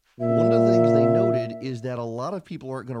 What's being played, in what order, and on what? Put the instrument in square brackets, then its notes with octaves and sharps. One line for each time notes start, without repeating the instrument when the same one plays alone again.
[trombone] A#2 [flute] E5